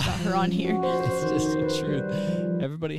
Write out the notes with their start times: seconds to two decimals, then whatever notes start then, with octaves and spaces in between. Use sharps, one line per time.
0.19 F3
0.48 C#4
0.65 F#4
0.83 C5
1.00 C5
1.22 D#3
1.46 C5
1.62 B4
1.87 G3
2.27 F3